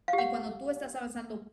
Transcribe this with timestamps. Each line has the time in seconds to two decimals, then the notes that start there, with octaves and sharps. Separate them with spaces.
0.08 F5
0.13 G4
0.18 F#5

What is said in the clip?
Y cuando tú estás avanzando